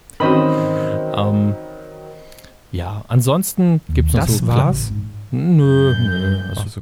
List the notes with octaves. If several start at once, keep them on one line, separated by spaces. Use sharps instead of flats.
D#3 E3 F#3 C4 C#4 C5 D#5 B5
D#2
C3
B2
F3
C#3
A1
G#2
F#2 G6